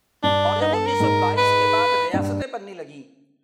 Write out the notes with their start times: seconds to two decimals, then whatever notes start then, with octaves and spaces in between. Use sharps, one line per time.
0.23 G2 D4
0.62 D#4
0.74 A4
0.86 A#4
1.00 G#2
1.37 B4
2.13 G2